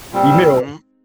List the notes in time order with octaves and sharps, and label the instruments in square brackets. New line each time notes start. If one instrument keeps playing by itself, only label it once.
[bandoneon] A#2 G3 C4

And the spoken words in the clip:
E, meu, uhum.